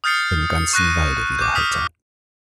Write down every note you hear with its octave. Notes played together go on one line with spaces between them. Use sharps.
D#6 F6 G6 A6 C7 C#7
C#7
C#6 F#6 A#6 D#7
D#7
D6 G6
D#6 F6 B6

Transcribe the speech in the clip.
im ganzen Walde widerhallte.